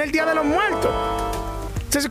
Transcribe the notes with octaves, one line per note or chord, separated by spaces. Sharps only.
E3 B3 C#4 A4 C#5 E5 C#6
G3 A#3 E4 B4 E5